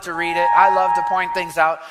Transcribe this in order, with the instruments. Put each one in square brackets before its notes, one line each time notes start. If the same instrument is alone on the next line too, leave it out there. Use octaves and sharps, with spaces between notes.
[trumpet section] G#5 A#5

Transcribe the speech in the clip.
to read it. I love to point things out.